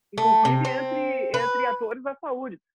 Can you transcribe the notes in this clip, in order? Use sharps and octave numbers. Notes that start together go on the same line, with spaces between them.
A3
C3
C4
B4